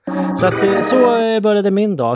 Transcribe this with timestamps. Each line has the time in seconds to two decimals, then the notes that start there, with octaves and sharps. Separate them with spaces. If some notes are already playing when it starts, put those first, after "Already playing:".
0.07 F#3 C#4 D#4
0.39 A#2 G4 G#4 D6
0.51 E4 G4 B4 D#5 F#5
0.68 G3 A#3 D#4 G#4 D#5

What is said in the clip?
Så att så började min dag.